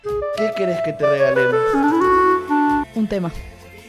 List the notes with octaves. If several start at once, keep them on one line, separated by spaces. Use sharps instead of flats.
G#4
D5
E5
E5
D5
C#5
B4
A4
C#4
D4
E4
F#4
D4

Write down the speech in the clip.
¿qué querés que te regalemos? Un tema.